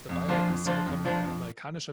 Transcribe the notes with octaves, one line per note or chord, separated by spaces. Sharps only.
F2
F3 D4 F4 C5
F2
F3 D4 F4 C5
F2
F3 D4 F4 C5
F2